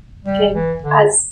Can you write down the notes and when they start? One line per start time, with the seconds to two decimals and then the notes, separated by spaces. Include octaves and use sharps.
0.25 G3
0.54 E3
0.82 D3